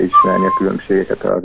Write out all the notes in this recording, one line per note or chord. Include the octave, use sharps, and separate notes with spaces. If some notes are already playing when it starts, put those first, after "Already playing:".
D6
C6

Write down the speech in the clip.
ismerni a különbségeket az